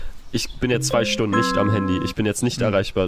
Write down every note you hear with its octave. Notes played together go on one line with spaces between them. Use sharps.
C3 D#4
G#3 C5
F#3 C4 B4 C6 E6 G#6